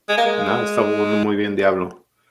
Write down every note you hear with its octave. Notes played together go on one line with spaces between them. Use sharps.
G#3
A#3
G#3